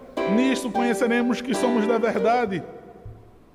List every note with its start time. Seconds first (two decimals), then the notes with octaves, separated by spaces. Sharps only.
0.17 D4 E4 G4 B4 C5
0.75 G3 G4 G5
1.53 G3 D4 E4 G4
2.15 D4 A#4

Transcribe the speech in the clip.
nisto conheceremos que somos da verdade.